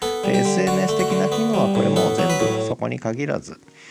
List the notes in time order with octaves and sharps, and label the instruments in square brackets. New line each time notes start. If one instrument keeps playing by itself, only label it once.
[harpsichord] B3 A4
G3
G4
D3
D3 F#4
A3
F#4
D3
B3
G3
A2
B3 A4
F#3
B4
A2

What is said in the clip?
で SNS 的な機能はこれも全部そこに限らず